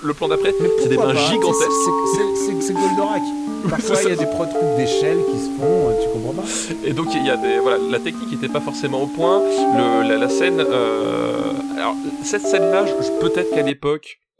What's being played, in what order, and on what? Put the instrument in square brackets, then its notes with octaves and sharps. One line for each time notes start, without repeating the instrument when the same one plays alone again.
[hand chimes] G4
A4
C#4
A4 A#5
C#6
C#4 C#6
A#5
G4
C#4
D4 A5
D4
A3
A4
D4 E5
A4 F5
G4
C#4
A4 F5
E4
A3
E4
A3 G5
G4
A#3
A#3
D4
D4
G4 E5
C#4 G5
C#5
C#4 C#5
G4 A#4
D4 C#5
D4
C#4
C#4
D4
G4 E5
D5
E5
E4 E5
A4
C#4 E5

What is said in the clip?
Le plan d'après, c'est des mains gigantesques. C'est Goldorak. Parfois, il y a des trucs d'échelle qui se font, euh, tu comprends pas? Et donc, il y a des voilà, la technique était pas forcément au point. Le la, la scène, euh... alors cette scène-là, peut-être qu'à l'époque,